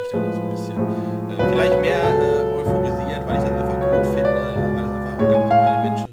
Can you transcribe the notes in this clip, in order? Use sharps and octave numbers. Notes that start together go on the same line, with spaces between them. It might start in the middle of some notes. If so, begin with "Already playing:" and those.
Already playing: B4
A2 F3 G#3
A2 F3 G#3
C#2 B2 F#3 B4
C#5
B4
G#4
C#2 B2 F#3 A4
C#2 B2 F#3
C#2 B2 F#3
C#5
C#2 B2 G#3 B4
C#5
D5
C#2 B2 G#3
A2 G#3 C#5
G#5
F5
G#5
A2 G#3